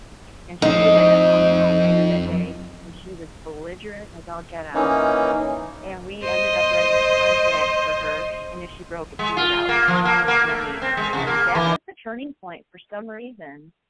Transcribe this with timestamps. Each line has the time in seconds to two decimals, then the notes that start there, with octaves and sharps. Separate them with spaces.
0.62 F2 D#4 C5
4.75 E3 A#3 C#4 D#4
6.23 C5 D#5
9.19 G#3
9.37 F4
9.69 A#3
9.88 F3
10.05 A#3
10.28 A#3
10.48 A3
10.82 C4
10.97 G#3
11.13 C3
11.27 A#3
11.55 E3